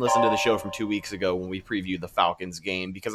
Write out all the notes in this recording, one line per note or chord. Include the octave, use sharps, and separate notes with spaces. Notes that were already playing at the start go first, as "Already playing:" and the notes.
C#5 D5 G5 A#5 C6